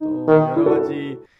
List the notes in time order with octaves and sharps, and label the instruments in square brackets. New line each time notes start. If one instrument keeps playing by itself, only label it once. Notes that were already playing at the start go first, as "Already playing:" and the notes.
Already playing: [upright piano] D#4
[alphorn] D#3
[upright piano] E4
F#4 A4